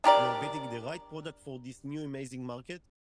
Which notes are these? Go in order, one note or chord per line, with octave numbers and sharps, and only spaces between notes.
D4 G4 A#4 D5